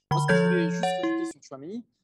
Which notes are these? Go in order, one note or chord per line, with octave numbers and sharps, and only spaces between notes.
D3 B5
F3 A4 C#5 G6 G#6
C#5 F#5
E4